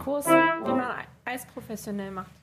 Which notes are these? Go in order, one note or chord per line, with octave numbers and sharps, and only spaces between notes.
D#3 G3 C4 E4
A2 G3 C4